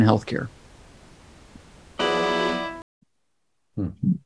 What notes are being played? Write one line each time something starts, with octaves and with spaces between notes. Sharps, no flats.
F3 F#3 B3 E4 G#4 D5 D#5 F#5